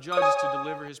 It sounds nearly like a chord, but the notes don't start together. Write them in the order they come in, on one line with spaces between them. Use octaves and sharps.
D#6 C#5 G#5